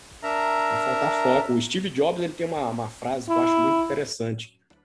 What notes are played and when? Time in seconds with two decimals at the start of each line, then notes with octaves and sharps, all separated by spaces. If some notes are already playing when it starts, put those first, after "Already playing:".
0.23 D4 A#4 E5 A#5
3.29 E4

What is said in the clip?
Vai faltar foco. O Steve Jobs ele tem uma, uma frase que eu acho muito interessante